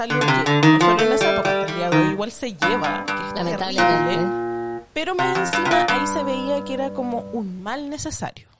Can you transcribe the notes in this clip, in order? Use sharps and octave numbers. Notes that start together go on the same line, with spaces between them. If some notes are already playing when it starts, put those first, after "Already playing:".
D3
D3
C3
D3
D#3
F3
A3
G3
G3
G3
D#3
G2
G2
G2
A#2
C3
F2
G2
C3
A#2
G2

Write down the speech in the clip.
algo que no solo en esa época, hasta el día de hoy igual se lleva, que es Lamentablemente. terrible. Pero más encima ahí se veía que era como un mal necesario.